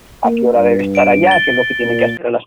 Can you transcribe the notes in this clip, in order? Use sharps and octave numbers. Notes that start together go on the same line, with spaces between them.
A#3
G2
D7
A6 G7
A#2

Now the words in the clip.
a qué hora debe estar allá, qué es lo que tiene que hacer a las